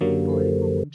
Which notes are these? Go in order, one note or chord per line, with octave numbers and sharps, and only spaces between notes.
F#2 D3 F#3 A#3 G4 A#4
A4 C5